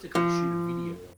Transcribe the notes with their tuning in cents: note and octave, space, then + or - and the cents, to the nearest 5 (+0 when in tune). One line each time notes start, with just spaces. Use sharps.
F3 -30